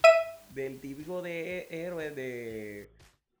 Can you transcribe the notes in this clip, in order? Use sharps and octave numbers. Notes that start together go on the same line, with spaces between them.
E5 D#7